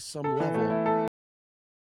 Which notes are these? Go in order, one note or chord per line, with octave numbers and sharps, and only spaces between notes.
A4
E3
A3
E4
A4